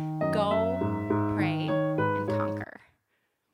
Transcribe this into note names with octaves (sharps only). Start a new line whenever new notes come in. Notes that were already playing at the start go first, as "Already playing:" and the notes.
Already playing: D#3
F#2 D#5
F#2 E5
G#2
G#2
D#3
D#3 C#5
G#2 B4
G#2 C#5